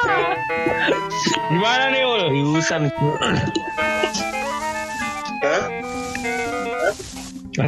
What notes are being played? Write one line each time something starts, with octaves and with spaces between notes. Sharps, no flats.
E3 G5
G#5
A5
E3 G#5
A5
G3 B5
G3
G#3 B5
B5
A3 A#5
A3
G3
G#3
A3 A5
A#3 A#5
E4
A#5
A5
D#4
E4 G5
C4 G#5
C#4 B5
D4
D#4 A#5
A5
A5
D4 G#5
G5
A5
G#5
C#4 G5
B3
A#3
B3
A#3 F#5
A#3
F5
B3
A#3
B3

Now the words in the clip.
Gimana nih Ul? Seriusan. Hah? nah,